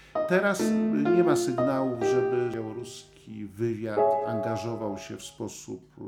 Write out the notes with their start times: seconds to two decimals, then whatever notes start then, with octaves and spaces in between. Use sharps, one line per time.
0.15 D#5
0.59 A3
1.05 F4
1.58 D#5
2.01 G4
3.97 G#4 C#5 E5 G#5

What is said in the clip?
Teraz nie ma sygnałów, żeby białoruski wywiad angażował się w sposób